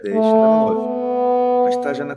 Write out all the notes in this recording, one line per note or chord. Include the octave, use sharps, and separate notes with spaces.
A3
B3